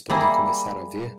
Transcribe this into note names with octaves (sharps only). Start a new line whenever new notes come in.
G3 A#3 E4 G#4